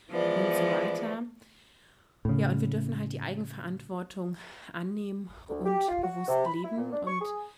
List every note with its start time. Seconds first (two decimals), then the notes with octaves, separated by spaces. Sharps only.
0.10 E3 F3 G#3 B3 D5
2.25 A2 C#3
5.49 D2
5.66 G4
5.88 F4
6.03 F#4
6.28 C3
6.46 B5
6.64 E4
6.78 A#2
6.93 D4
7.07 C#6
7.21 G#4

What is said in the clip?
und so weiter. Ja, und wir dürfen halt die Eigenverantwortung annehmen und bewusst leben und